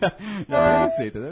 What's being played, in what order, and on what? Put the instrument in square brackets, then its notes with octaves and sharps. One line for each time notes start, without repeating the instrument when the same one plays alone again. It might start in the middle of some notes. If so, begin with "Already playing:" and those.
[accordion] E2 D4 [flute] E5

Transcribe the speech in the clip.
já tem a receita, né?